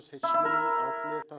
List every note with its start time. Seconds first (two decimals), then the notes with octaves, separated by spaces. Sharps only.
0.23 E4
0.34 E4
0.45 A#4